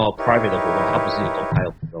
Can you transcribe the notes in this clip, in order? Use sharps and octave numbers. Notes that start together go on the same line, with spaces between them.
D#4 E4 G4 A#4 B4 C#5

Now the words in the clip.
private 的活动，它不是一个公开的活动。